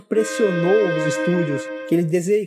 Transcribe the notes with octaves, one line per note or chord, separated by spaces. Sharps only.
D#4 C5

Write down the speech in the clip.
pressionou os estúdios que ele, dese...